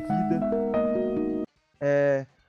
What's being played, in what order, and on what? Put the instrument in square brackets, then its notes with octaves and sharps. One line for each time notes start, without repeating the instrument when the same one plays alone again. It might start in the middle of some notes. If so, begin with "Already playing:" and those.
Already playing: [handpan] D#4 [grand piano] E5
[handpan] G#3 [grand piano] F#5
[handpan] B3
[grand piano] E5
[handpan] A#4
[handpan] A#3 [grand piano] D#5
[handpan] F#4
D#4